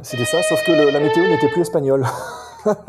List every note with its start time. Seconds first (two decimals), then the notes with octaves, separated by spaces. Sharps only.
0.12 D#5
1.03 A4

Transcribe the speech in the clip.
C'était ça, sauf que la météo n'était plus espagnole.